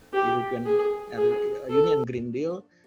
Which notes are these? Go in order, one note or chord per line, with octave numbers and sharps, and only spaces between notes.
G4
G#4
G#4
A4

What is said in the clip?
European Union Green Deal